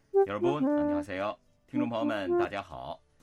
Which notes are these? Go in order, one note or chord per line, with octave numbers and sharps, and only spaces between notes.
G4
F4
C4
D4
D4
D4
F4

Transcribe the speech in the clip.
여러분啊，你好，C O，听众朋友们，大家好，